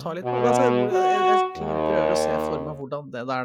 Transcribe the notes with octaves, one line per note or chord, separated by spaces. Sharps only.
B2
F#4
D#2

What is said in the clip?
å ta litt på altså, jeg, jeg prøver å se for meg hvordan det der,